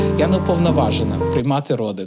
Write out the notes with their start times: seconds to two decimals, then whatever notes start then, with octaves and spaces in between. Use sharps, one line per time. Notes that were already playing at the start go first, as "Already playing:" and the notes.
Already playing: F2 D3 G3 G4
0.67 F2 C3 D#3
1.20 A#4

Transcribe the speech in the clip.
Я не уповноважена приймати роди.